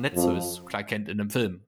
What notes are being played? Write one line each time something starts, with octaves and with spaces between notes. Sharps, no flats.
F2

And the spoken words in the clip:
nett so ist, klar kennt in dem Film.